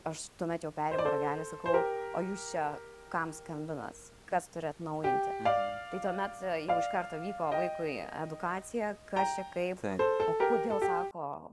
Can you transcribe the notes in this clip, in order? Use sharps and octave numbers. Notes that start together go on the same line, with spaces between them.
C5
D5
A4 C5
C5
G4 A#4
G4
D5 F5
D5 F5
D#5 G5
G5 A#5
A4 C5
A4
G4 A#4
A4
G4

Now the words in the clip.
aš tuomet jau perimu ragelį, sakau, o jūs čia kam skambinat, kas turi atnaujinti. Mhm. Tai tuomet e, jau iš karto vyko vaikui edukacija, kas čia kaip, Taip. o kodėl sako,